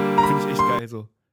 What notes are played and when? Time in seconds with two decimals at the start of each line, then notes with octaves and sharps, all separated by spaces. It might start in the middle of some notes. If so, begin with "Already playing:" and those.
Already playing: D3 G3 A#3
0.18 A#5
0.23 B5
0.59 C6